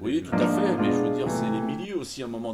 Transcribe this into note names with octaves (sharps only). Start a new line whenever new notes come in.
G#2 F3 A#3 D4
B2 G#3 B3 D4 F4
C3 E3 A3